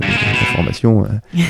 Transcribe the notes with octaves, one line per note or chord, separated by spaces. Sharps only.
G2
A#3
G#3
G#2
B2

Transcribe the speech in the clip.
le- la formation.